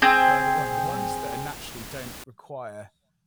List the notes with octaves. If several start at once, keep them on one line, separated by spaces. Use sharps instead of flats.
C4 G#4 C5